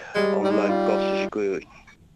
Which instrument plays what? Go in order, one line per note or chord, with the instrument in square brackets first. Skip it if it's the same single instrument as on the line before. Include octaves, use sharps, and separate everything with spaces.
[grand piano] G3 [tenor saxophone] G#3
[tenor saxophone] G3 [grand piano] D#4
[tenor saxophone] G#3
[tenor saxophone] G3 [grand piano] F4